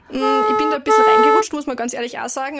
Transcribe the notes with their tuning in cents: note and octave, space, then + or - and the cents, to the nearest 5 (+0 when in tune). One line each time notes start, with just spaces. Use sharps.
A4 -45
A4 -15